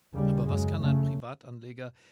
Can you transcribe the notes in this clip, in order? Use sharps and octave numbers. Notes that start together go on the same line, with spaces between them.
D#2 C#3 G3
F#2 C#3 G#3
F2 C#3 A3